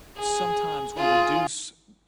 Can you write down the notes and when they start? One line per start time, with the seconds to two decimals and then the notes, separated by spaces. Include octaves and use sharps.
0.16 G#4
0.97 F4 G#4